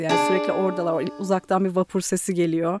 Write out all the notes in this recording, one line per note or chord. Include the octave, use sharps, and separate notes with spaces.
D4 G#4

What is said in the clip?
Yani sürekli oradalar. Uzaktan bir vapur sesi geliyor.